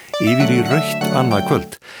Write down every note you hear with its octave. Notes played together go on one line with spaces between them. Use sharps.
D5
E5
D3 F#3 A3 F#5
F#5
E5
D3 F#3 A3 F#5
G5